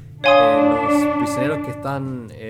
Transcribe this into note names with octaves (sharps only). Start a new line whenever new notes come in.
D4 C#5 F5 G#5 C6 D#6